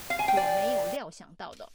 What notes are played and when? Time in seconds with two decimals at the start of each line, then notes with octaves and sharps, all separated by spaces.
0.10 F5
0.19 G#5
0.28 G5
0.37 D5